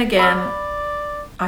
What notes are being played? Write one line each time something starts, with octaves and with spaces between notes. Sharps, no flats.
D5 B5 E6 F6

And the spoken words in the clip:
again, I